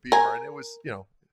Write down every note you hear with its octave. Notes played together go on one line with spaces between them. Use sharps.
A#4 G#5